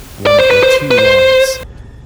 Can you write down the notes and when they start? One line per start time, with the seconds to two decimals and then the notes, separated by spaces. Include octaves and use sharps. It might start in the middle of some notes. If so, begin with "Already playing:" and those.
0.27 D5
0.39 C5
0.51 B4
0.63 C5
0.91 B4
0.99 C5